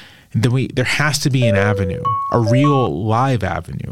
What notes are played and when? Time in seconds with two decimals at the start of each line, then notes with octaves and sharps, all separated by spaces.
1.42 D5
1.56 B4
2.05 C#6
2.46 D5
2.64 C#6